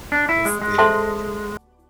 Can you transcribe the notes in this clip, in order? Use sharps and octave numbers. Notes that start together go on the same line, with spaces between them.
D4
E4
G#3
G#3
A4 C5 E5 A5 C6